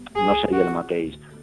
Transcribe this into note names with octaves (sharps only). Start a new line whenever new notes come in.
G#4
F#4